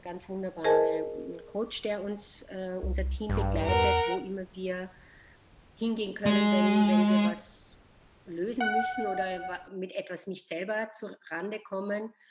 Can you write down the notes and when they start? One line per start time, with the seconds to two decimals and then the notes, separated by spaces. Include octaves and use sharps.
0.64 G#4 A#4 C5 D#5 G#5 A5
2.83 C2
3.29 A#1 G2
3.66 E2 A#4 F#5
6.26 G#3
8.60 F#5